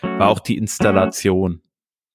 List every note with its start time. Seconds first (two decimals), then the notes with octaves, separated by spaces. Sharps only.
0.04 F#3 A3 C#4 F#4
0.81 F#3 A3 C#4 F#4